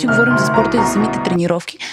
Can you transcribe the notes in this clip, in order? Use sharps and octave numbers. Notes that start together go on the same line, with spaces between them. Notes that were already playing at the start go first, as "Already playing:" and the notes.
Already playing: D#3
C3 F6
D2 C6
C2 A#5
B2 A#5
B2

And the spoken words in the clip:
си говорим за спорта и за самите тренировки.